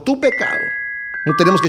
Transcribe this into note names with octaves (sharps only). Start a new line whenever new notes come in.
C7
B6
G#6
G#6
G6
D6
C#6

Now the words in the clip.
tu pecado. No tenemos que